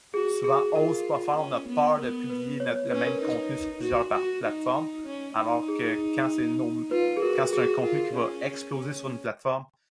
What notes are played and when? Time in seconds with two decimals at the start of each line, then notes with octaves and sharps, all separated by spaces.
0.14 F#4 G#4
0.44 F#4 G#4
0.75 F4 A#4
1.37 C#4
1.68 B3
1.98 B3 A#4
2.30 B4
2.60 C#5
2.76 C#5
2.91 C#4 B4
3.07 A#4
3.22 D#4
3.83 F#4
4.14 F#4
4.45 D#4
5.06 C#4
5.37 D#4
5.68 G#4
6.91 F4 B4
7.17 G#4
7.22 F#4 A#4
7.53 F#4 G#4
7.84 F4 A#4
8.14 C#4 C#5
8.76 C#4